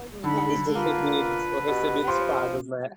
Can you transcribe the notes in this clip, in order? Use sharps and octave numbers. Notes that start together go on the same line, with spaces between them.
D3 D#4 B5
A#3 F4 B4
B2 G4
F3 C6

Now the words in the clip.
A gente Os Os recebidos, os recebidos é pagos, isso, né?